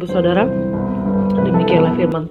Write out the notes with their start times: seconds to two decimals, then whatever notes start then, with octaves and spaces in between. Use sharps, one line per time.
0.08 E1 E2 D3 F#3 C5
0.41 C2 C3 E3 G3
0.73 C2 B2 G3
1.05 G1 G2 D3 G3
1.37 C2 C3 E3 B4
1.54 A4
1.70 E2 B2 F#3 B4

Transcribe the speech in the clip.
Ibu Saudara. Demikianlah firman